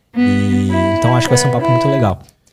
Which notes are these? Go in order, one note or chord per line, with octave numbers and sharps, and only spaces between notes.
B3
E4
B3
E4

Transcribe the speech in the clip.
E então acho que vai ser um papo muito legal.